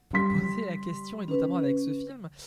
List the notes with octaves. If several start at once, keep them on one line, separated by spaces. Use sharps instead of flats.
G3 C6 B6
C#4 B4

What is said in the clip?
pour poser la question, et notamment avec ce film,